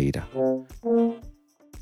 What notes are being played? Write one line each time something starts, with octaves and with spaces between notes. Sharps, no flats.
C3
A#3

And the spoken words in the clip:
ira.